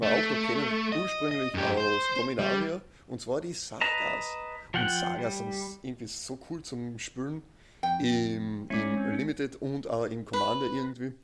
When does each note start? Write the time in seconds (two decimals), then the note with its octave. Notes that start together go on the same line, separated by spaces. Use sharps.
0.02 A3
0.92 D#5
1.31 D#5
1.54 F#2 G4
1.77 C5
2.39 G3
3.81 B4 D#5 A5 A#5
4.74 F3 F4 F#5 G5 F#6
5.19 G3
7.83 F2 G5
8.70 G#3 C#4 E4 D5
8.97 C4
10.33 B4